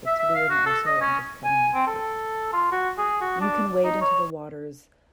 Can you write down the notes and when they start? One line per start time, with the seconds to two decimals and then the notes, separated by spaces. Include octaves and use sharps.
0.06 E5
0.19 E5
0.35 F5
0.50 F#4
0.66 A4
0.86 D#5
1.01 C#4
1.44 G#5
1.74 C4
1.87 A4
2.53 F4
2.71 F#4
2.98 G#4
3.21 F#4
3.41 D4
3.84 D#4
4.01 C#5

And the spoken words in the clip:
It's weird, and also I'm just telling you the truth. You can wade into the waters